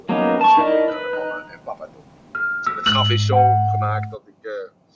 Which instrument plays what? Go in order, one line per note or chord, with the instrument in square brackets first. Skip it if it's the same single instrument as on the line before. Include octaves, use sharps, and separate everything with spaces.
[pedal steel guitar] F#3 A#3 B3 C#4 D#4
A5 C#6
D#4 E4 A#4 D5 D#5
B4
D#4 F#6
[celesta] F6
E6
[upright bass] G#2 [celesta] F#7
[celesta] F#5